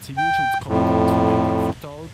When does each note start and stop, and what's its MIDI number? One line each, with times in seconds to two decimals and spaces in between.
0.17 0.58 79
0.68 1.70 41
0.68 1.70 45